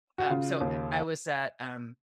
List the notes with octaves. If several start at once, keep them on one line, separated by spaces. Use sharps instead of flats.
F#4
C#3 F4
D#2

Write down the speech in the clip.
Um, so I was at um,